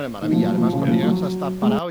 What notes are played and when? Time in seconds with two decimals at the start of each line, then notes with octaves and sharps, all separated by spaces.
0.22 D#3
0.32 F3
0.43 F#3
0.58 F3
0.73 C#3
0.88 F3
1.03 F#3
1.62 G#3